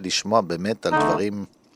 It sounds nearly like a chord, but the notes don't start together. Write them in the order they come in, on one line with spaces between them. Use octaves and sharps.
D#4 D3 A3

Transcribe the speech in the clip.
לשמוע באמת על דברים